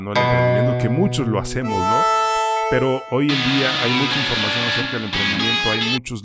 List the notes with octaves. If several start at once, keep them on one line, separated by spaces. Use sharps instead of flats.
B2
A4 E5
D#3 B3
B2
C#4 D4
F2 C#4
G#4
A4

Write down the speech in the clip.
¿no? El emprendimiento, que muchos lo hacemos, ¿no? Pero hoy en día hay mucha información acerca del emprendimiento, hay muchos